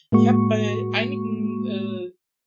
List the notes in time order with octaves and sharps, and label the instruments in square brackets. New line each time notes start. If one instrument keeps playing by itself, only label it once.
[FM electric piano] A2 G#3 A#3 F#4 C#6